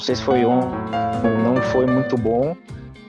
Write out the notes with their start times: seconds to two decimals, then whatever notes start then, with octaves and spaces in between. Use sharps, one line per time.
0.10 A2
0.30 B3 F#5
0.51 F#3
0.73 A2
0.93 A2 F5
1.14 B3
1.24 C#5
1.35 F#3
1.56 A2 D5
1.77 A2
1.88 D5
1.98 B3